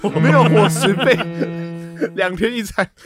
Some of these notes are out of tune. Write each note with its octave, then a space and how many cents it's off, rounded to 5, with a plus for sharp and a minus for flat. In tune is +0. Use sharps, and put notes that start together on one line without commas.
E3 -45
E3 +40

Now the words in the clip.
没有伙食费，两天一餐，